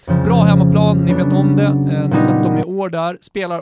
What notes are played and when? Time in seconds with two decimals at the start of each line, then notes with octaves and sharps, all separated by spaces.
0.07 F2 C#3 F3
1.09 C#3 F#3 B3 D4
2.11 A#2 G3 B3 D#4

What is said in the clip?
Bra hemmaplan, ni vet om det, eh, ni har sett dem i år där, spelar